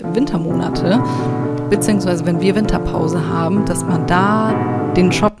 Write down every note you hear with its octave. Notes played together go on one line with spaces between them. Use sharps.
D3 F3
C3 E3
B2 D3
A2 C3
B2 D3
B2 D3
D3 F3
D3 F3
D3 F3
A2 C3
A2 C3
C3 E3
B2 D3
A2 C3
G#2 B2
B2 D3
C3 E3